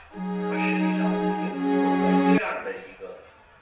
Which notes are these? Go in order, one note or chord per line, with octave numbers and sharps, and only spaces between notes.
F#3 D#4 G#4
F#3 C#4 G#4